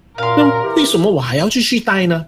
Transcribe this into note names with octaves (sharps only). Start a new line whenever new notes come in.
F#2 A#2 A#4 F5 C6
E3 G4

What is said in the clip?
那为什么我还要继续带呢？